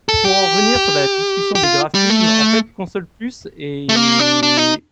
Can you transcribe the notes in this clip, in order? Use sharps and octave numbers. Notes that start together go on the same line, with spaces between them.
A4
G4
G4
F4
G3
A3
A3
A#3
D4
D4
D#4